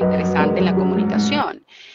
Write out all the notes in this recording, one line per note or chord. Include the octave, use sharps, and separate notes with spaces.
F#2 B4 D#5
F#2
G#3 A#4 D5
F#2
F#3
G#2
G#2